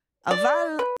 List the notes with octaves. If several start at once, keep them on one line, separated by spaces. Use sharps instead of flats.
D5
B4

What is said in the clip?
אבל